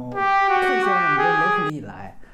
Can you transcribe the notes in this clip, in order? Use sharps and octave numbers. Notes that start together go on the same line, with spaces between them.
G4
F#4
G4
G#4